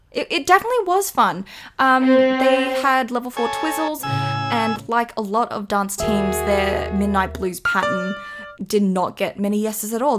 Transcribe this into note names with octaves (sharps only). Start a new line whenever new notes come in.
C4
A4 C#5 G#5
A2 C#3 G#5 E6
D#2 G3 F#4 G#4 A#4 E5
F6
D5